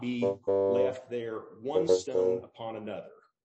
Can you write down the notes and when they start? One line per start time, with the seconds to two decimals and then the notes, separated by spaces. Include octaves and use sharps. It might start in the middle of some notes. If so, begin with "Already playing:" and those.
0.22 G2
0.48 G2
1.75 F#2
1.88 F#2
2.14 F#2